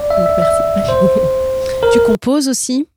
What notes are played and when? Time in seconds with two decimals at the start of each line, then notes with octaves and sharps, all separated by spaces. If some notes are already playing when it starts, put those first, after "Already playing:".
Already playing: D5
0.10 E5
0.26 E5
0.42 E5
0.89 C5
1.83 A#4